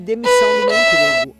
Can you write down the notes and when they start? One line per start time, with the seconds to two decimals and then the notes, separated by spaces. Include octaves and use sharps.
0.25 B4
0.70 E5